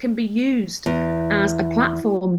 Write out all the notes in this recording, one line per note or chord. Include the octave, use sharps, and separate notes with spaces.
E2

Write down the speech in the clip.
can be used as a platform